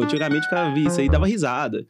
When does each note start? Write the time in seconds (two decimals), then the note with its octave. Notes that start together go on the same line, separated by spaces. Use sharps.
0.02 D4
0.16 A#6
0.31 F#5
0.56 G#5
0.86 F3
1.08 D#2